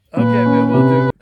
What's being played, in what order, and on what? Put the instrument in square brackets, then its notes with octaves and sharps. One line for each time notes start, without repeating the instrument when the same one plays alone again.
[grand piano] A#2 [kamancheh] B4
[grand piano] C#4
[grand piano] C3 [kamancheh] B4